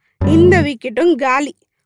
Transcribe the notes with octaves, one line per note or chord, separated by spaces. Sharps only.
F#2 D3 G3 A3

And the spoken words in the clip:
இந்த விக்கெட்டும் காலி.